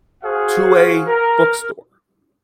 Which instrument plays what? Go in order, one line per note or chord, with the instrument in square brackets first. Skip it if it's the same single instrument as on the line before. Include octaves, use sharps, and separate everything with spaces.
[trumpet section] F#4 G#4 C5 F5 F#5
A#4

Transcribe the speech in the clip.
to a bookstore.